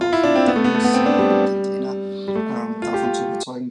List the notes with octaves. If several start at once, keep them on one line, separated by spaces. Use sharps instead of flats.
F4
E4
D4
C4
B3
A3
B3
A3
B3
C4
D4
G3
G3
G3
A3
F4
G4
F4